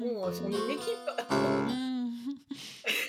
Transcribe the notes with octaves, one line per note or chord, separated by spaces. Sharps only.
F2
A3 F#4 C5
B3 F4
C#2 A2 C3 E5
G5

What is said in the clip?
bon, on est une équipe. Hmm.